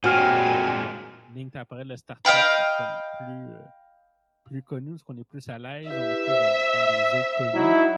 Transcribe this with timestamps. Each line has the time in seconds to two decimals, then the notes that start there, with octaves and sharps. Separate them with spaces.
0.04 G2 A#2 G#3 C4 F#4 G#5 F6
2.25 D#5 F5 G5 B5
5.90 E4 G4 B4 E5
6.30 C5
7.54 F#3 G#3 D#4 E4